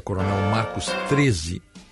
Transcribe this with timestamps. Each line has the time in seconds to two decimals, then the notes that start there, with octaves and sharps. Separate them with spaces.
0.19 F2 A#3 A4 A#4 D5
0.87 F#3 B3 D#4 F4 C5 C#5